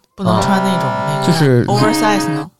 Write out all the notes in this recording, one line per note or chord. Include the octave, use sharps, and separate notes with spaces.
C3 G3
C#3 D#4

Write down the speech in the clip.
不能啊穿那种、那个就是 oversize 呢？